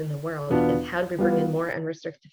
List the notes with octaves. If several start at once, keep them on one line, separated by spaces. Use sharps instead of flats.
E2 B2 B3 D4 F4
G3 B3 F4 B4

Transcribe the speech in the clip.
in the world is how do we bring in more unrestricted